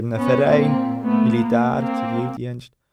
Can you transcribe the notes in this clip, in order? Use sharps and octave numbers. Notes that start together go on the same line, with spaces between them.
B3 C#4
A#2 A#3 C4
A3 B3
A#3
A#3 C4